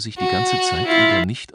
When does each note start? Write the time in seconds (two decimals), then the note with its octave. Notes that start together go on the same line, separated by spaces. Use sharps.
0.18 F#4
0.84 E4 F4